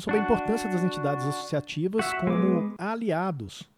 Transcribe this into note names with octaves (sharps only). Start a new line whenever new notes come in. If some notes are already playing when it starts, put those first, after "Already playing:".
D4 F#4
F#4 E5
G#3 B3 D6